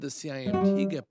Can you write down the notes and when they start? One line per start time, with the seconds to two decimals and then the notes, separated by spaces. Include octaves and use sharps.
0.46 G#3
0.53 F#4
0.61 G3